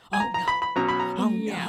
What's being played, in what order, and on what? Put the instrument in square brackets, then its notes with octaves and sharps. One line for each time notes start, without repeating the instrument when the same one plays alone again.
[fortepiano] G#5
A#5
A#5
B5
B5
B2 F#3 C#4 A#5
B5
A#5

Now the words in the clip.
oh no. Oh Yeah.